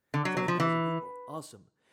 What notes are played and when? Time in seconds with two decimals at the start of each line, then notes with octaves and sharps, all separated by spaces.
0.14 D3
0.25 F#3
0.37 F#3
0.48 F3
0.60 E3